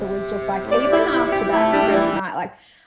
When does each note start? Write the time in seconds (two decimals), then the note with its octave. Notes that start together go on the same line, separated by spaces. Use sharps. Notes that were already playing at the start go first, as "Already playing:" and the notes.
Already playing: C3
0.65 A2
0.71 C3 D5
0.92 E4
1.12 E4
1.32 G4
1.52 A3 E4
1.73 G3 D4
1.92 E3 E4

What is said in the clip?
It was just like, even after that first night, like